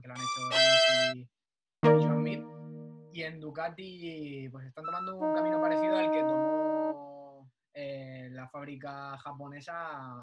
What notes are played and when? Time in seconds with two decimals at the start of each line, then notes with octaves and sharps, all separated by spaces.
0.19 D6
0.53 E5 E6 G6 C7
1.83 D#3 A#3 A#4 D5
4.84 E6
5.21 D#4